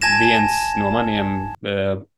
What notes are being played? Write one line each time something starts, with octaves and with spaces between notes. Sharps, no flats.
G#5 A5 G#6 A#6 E7